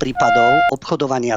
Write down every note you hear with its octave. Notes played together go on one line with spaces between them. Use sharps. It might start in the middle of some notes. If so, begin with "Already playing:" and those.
F5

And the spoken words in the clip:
prípadov obchodovania